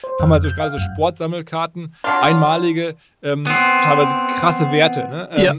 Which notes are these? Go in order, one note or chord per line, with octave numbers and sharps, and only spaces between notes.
C5
F2
G6
F5
F#2
F#3 D4 F4
B3 C4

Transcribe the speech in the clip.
haben halt so gerade so Sportsammelkarten, einmalige, ähm, teilweise krasse Werte, ne? ähm, ja.